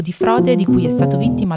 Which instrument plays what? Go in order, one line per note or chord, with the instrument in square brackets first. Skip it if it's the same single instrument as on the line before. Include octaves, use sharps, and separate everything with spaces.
[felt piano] F#4
F3
B2
B3
C#3
E1